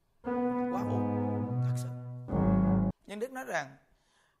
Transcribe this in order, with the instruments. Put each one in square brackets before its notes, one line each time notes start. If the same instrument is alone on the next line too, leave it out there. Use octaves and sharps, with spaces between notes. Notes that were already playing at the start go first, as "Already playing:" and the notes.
[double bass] B3
G#2 B3
B2
G#1 F#3